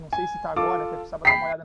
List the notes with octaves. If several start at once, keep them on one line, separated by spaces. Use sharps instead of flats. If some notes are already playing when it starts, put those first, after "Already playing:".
G#5
F4 A4 D6
G5 B5 B6 C7